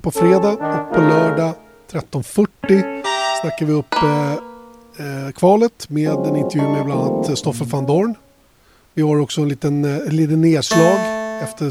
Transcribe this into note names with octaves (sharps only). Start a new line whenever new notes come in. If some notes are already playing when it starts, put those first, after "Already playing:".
G#1 C#4 A4
D#3 D4
C#3 A3 D#4 F4 A#4
C#4 A4
G4 E5 A#5
A#3 B4
F3 F#3 G#3 C4 C#4
G3 D4 D#4 A4 C#6
D#3 F3 G3 A3 A#3 C4
A#2
C#4
A3